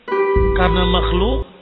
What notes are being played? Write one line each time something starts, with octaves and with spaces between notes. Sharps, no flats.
G4 B4
A1
B4